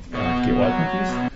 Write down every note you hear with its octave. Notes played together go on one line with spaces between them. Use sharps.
B2 F#4
F#3
B2